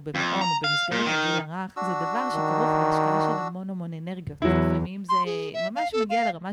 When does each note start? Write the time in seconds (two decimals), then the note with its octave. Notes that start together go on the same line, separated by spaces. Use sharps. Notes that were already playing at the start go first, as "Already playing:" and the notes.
0.15 F2
0.41 A#5
0.64 F5
0.92 A#2
1.06 D#3
1.76 D4 F#4 E6
2.34 D#3
4.42 E2 F#3 E4
5.09 C6
5.26 G#4
5.54 E5
5.75 F5
5.92 A4
6.10 F5